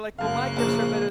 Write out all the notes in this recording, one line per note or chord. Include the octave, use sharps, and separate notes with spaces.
F#2 C#3 A#3 F5 F#6
A#1 A5 C#6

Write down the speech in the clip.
like, well, my gifts are better